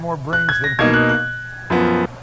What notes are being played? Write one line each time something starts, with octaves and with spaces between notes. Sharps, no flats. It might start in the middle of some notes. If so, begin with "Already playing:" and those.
F#6
G#6
A#6
B2 A#3 D#4 G#6
F#6
F#6
F#2 F3 B3